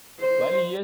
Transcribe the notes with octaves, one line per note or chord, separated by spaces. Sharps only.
C5